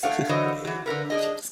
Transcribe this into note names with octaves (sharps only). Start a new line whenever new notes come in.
A3 D4 F5 F#5
D3 E3 F#3 C5 D#5
E3 F#3
D3 F4 A#4 B4
D4 G#4 D#5